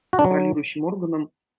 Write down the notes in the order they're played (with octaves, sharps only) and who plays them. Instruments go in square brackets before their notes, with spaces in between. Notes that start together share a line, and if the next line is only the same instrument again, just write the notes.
[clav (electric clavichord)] F#4
D4
F#3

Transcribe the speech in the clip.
контролирующим органам